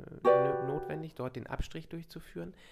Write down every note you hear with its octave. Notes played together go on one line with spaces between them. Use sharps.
F#4 G4 B4 D5